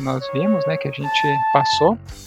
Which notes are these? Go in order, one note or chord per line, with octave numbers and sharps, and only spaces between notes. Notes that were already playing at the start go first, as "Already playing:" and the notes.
C#5
A5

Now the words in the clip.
nós vimos, né, que a gente passou,